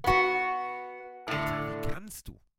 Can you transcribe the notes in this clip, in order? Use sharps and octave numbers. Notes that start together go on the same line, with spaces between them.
B3 F#4
A2 D3